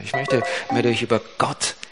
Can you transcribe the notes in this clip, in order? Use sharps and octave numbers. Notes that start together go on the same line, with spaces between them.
F5
G4 C5
F5
C#4 G5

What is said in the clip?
Ich möchte mit euch über Gott